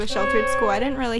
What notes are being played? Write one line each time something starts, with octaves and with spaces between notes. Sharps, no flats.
C4 C#5